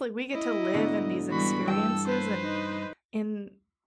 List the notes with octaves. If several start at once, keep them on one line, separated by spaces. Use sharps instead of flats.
E4 D#5
G#2 B2 D3
E3 G3 B3 F#4 B5
G2 A4 G5 E6
B4 C5
D#4